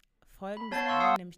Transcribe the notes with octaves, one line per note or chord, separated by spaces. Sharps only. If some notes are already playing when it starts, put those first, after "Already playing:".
B5
B3 C#5 A5 G6 A6 C7
F5 A5 C6 C#6 E6
F5 F#5 C6 D#6 E6